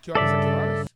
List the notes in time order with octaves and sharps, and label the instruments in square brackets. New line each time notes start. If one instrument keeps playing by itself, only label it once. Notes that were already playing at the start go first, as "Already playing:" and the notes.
[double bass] G2 C#3 [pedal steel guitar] A4 D5 E5